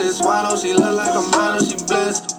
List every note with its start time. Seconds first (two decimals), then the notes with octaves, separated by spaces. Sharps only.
0.20 F4
0.49 F4
0.77 E4
1.06 F4
1.34 E4
1.92 G4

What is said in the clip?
and swallow. She look like a model, she blessed.